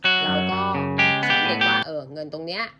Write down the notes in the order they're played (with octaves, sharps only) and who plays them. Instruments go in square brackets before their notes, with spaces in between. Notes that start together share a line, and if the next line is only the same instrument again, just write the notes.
[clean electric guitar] F#3 F#4
F#2
F#2
C#3
G#3 G4
B3
G4
A2
G4